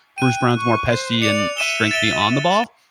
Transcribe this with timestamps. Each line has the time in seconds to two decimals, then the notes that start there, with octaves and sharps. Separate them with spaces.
0.18 G5 F#6 D#7
0.58 C#6
0.89 C5
1.22 D5 C#7 F7
1.57 E5 D#7 E7 G7
1.91 A6 D7 G7